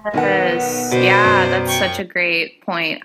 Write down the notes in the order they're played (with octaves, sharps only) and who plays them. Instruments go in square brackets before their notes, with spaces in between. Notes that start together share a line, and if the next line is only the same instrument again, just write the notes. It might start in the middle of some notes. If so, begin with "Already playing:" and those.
[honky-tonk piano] B1 D#3 F#5 [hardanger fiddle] B3
[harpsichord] B2 [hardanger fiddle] C5 D5
[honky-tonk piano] F#2
[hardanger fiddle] G5 C#6